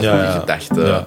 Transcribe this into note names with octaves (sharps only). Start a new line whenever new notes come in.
D3 G3 B3 D4
D3 G3 B3 D4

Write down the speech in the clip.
Ja, die gedachten Ja.